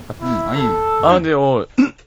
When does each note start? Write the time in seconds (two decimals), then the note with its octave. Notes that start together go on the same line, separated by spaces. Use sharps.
0.21 E4
0.56 A4